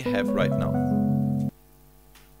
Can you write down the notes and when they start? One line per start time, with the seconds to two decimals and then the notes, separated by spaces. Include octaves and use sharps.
0.06 B3 B4
0.23 G#3
0.28 C#5
0.40 C#3
0.52 E5
0.57 F#2
0.74 B3 F#5
0.91 G#3
1.09 C#3